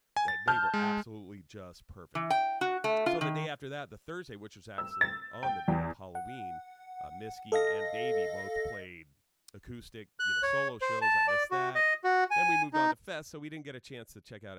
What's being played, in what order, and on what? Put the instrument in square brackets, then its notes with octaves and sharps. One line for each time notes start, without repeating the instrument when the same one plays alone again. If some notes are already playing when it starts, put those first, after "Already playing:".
[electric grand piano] G#5
A6
[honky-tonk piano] A5 F6 G6
[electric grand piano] G#3
[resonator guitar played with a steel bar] E3
G5
F#4
A3
F4
D#3
[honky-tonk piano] E6
A6
G5
E2
[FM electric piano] F#5
A4 D#5 F5 A#6
[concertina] F#6
C#5
C5
A5
D5
F#4
D#5
F#4
G#5
D#4